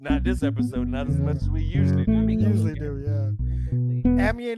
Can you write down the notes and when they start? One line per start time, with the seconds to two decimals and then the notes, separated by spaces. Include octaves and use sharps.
0.10 B1 C#4
0.26 B3
0.42 A2 C#4
0.59 B3
0.76 F#1 B3
1.08 E2 C#3
1.42 F#1
1.74 F#2 C#3
2.07 A1 A3
2.40 G#2
2.73 A1
3.07 G#2
3.39 B1
3.72 B2
4.04 E1 B3